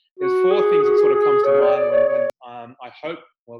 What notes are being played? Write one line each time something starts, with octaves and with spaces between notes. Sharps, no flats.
F#4
G#4
F#4
G#4
G#4
C#5
D5
D5
C#5
C#5